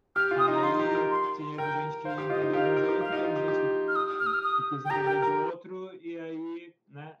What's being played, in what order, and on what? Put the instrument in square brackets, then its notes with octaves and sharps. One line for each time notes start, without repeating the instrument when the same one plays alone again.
[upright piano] G4 [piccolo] F6
[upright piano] F4
[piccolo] D#6
[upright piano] D#4
[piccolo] A#5
[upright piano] F4 [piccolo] C6
[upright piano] G4
[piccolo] A#5
[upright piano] A#4
[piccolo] C6
[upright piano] A#4 [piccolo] G5
[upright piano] C5 [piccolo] F5
[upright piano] G4
[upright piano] F4 [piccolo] D#5
[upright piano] D#4
[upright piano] G4 [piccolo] F5
[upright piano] A#4
A#4
G4
[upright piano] G4 [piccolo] F5
[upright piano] D#4
F4
G4
G4
[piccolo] F6
D#6
F6
D#6
F6
D#6
G5
[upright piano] G4 [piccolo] A#5
[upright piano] A#4 [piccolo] G5
[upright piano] A#4 [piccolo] A#5